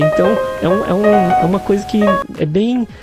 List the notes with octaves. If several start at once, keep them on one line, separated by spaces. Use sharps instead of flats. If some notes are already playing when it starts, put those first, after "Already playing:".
D#5
D#5
C5
C5
C#5
D#5
F#5
F#5
D#5
C#5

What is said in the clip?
Então, é, um, é, um, é uma coisa que é bem